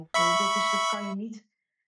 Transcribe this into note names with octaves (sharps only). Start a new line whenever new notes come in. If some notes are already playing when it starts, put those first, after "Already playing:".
E5 B5 C#6